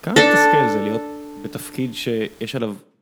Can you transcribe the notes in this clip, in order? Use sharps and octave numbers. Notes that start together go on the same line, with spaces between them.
D4 A4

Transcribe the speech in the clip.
כמה מתסכל זה להיות בתפקיד שיש עליו